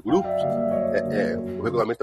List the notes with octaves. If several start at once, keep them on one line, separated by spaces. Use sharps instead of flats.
F#2 F5 G5
D5 E5
D3 G3 A#3 D#5 F5
D5 E5
F#2 C#5 D#5
D3 G3 A#3
F#2
C#3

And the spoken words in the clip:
grupos. É, é, o regulamento